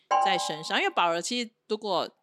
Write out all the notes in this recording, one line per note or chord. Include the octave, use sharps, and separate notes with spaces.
D5 G5 G#5 B5 C6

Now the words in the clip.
在身上。因为宝儿其实如果。